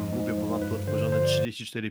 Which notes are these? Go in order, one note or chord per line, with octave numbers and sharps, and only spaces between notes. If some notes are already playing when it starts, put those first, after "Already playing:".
Already playing: F2 G#2 F3 D#5
G#2
F3
G2 B4
D3 C5
F3 C5
D5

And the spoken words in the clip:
mówię, bo mam tu otworzone 34